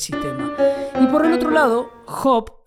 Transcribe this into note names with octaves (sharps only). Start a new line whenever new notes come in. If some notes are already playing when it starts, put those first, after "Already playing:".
D4
D4
C#4
C#4
C4
B3
A#3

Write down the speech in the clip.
sistema. Y por el otro lado, HOP